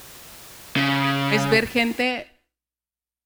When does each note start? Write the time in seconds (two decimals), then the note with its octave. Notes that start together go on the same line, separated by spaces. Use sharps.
0.77 C#3